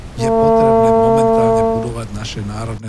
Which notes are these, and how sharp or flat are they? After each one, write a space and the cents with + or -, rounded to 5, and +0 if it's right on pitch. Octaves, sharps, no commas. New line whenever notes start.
A3 +45